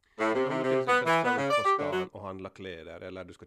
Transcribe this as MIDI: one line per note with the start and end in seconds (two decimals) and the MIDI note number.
0.20 0.34 45
0.34 0.45 48
0.49 0.60 48
0.64 0.80 48
0.88 0.99 59
1.06 1.20 52
1.24 1.35 59
1.37 1.49 49
1.51 1.61 74
1.65 1.74 67
1.79 1.88 50
1.92 2.01 54